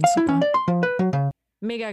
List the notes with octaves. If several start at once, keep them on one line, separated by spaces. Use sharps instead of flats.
F5
E4
C#4
D5
C6
F3
B4
F#3
C#3